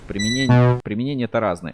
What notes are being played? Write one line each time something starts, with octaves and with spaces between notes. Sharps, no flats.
B6
B2